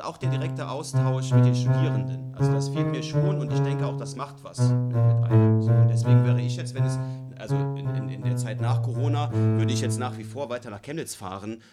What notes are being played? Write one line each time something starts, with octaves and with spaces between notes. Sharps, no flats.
C3
C3
B2
C3
C#3
D#3
D3
C#3
B2
A#2
A2
A#2
B2
C3
C#3
C3
B2
A#2
A#2
A2